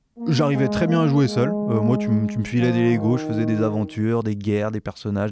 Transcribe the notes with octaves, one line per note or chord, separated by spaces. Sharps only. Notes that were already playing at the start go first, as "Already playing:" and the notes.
A#3
G#3
A#3
G#3
F3
D#3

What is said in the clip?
J'arrivais très bien à jouer seul. Euh, moi, tu, me filais des Lego, je faisais des aventures, des guerres, des personnages,